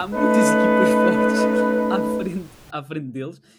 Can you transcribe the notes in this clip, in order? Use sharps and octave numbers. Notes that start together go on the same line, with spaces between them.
A3 C#4 D#4 B4